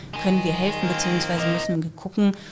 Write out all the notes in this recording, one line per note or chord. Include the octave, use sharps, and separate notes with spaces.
D#3 G#3 G#4
A#3 C4
C3 D#4 D#5